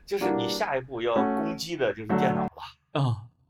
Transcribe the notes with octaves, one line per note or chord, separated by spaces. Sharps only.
E3 G3 A#3 D4 F#4
A3 C#4 F#4
D3 F#3 A3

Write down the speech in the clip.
就是你下一步要攻击的就是电脑了啊！